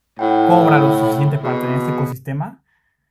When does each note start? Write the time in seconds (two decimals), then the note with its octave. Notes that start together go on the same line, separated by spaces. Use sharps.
0.19 A2 E4 F#5 G5
1.44 B2 G#4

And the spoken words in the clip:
cobra lo suficiente para tener este ecosistema,